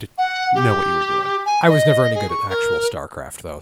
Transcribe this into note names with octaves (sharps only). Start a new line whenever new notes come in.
F#5
G4
G#5
D#5
G#4
C#6
A#4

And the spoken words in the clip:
to know what you were doing. I was never any good at actual StarCraft though.